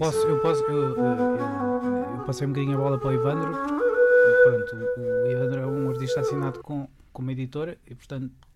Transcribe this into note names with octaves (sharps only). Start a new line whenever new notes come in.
A4
B3
B3
C#4
B3
B3
C#4
G#4
F#4
G#4
A4
G#4
G#4
A4
C#4
C#4
D4
B4
A4
B4
B4
B4
A4
B4
A4
F#4
F4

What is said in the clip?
posso, eu posso, eu, eu, eu, eu passei um bocadinho a bola para o Ivandro, porque pronto, o, o Ivandro é um artista assinado com, com uma editora e portanto